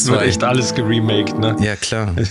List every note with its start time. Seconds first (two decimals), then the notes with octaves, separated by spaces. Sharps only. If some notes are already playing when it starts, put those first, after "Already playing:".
Already playing: A2
0.09 E3 A3
0.34 A2
0.58 E3 A3
0.82 D#3
1.06 G3 A#3 D4 F#4
1.30 D#3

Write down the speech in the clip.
Es wird echt alles geremaked, ne? Ja, klar.